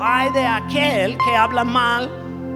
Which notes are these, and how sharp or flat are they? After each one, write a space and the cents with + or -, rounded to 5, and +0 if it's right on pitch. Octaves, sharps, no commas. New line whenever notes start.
C6 -15
C6 +5